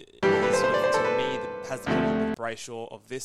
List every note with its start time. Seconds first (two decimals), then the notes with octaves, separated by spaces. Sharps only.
0.23 G2 E3 G3 G4
0.33 A4
0.43 B4
0.53 C5
0.64 C5
0.74 D5
0.84 C5
0.94 A4
1.04 B4
1.86 D2 C3 F3 A3